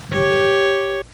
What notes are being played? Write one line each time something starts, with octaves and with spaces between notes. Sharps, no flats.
G4 C#5